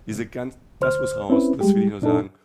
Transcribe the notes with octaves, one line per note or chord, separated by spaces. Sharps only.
D2 C5 F6
C4 C#4 E4 B4
G3 G#3 G4
A#2 D4 D#4 A4